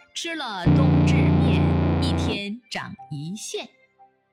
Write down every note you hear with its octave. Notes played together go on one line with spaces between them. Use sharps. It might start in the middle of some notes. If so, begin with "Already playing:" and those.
F2 D3